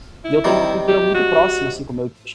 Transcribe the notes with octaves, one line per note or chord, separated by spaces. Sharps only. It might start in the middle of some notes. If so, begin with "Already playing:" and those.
E4
C3 D#3 G3
G4
F#4